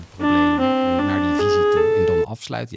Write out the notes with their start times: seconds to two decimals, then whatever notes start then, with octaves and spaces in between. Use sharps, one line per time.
0.20 D4
0.60 C4
0.99 D4
1.39 G#4
1.77 A4